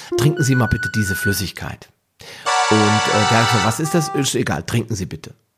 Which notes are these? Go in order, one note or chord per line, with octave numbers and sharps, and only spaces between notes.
F4
F#6
A#4 C#5 D5 F#5 A5 B5
G4 A#4 E6
G4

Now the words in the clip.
Trinken Sie mal bitte diese Flüssigkeit. Und äh, der hat gesagt, was ist das? Ist egal, trinken Sie bitte.